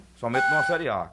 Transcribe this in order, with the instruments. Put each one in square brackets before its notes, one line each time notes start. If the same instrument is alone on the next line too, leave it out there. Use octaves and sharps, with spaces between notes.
[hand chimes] G5 [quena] F#6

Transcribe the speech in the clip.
somente numa Série A.